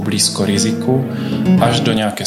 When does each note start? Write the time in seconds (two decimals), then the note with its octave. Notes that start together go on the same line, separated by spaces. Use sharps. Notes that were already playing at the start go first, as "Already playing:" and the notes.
Already playing: G#2 E3 A3
0.56 A#3
0.95 C3 E3 G#3 C#4
1.32 A3
1.45 F#3
1.58 D3
1.70 D#3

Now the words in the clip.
blízko riziku, až do nějaké